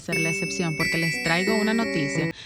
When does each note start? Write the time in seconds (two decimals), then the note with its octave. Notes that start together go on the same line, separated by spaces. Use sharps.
0.12 G3 C#7 E7
0.46 C#4
0.80 F#3 B6 D7
1.02 B6 D7
1.13 B3
1.25 A#6 C#7
1.47 G3 B6
1.81 C#4
2.15 E3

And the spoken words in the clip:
ser la excepción porque les traigo una noticia